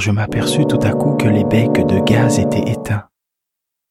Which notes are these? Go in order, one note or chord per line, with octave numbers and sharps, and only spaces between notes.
B2 D3 F#3 G#3 A#3 D4